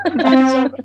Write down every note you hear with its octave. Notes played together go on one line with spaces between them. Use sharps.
C4